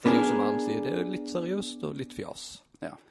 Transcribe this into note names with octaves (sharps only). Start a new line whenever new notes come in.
B3 D4 G#4 A#4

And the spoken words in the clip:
For det er jo som Erlend sier, det er litt seriøst og litt fjas. Ja,